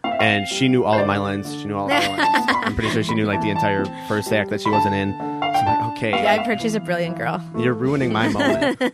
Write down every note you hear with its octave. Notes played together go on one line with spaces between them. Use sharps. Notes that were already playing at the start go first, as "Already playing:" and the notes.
C4 F5
E5
F5
G3
C5
D3 D5
D3
D4 F5
A5
B3
C6
B5
E3 C6
B5
E3 A5
A5
C4
G3
B5
D3 A5
D3
F5
G5
D4 A5
B3 F5
E5
F5
E3
E3
A3
F3
C3 E5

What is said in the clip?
And she knew all of my lines. She knew all of her lines. I'm pretty sure she knew like the entire first act that she wasn't in. So I'm like, okay, Yeah, like, I've heard she's a brilliant girl. You're ruining my moment.